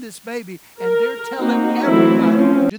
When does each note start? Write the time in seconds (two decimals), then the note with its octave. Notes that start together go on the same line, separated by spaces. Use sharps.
0.78 A#4
1.38 A#3 C4 D#4 F#4
1.84 E3 F#3 A3 B3 C4 E4
2.30 F3 C4 C#4